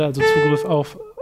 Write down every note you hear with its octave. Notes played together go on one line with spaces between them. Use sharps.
A4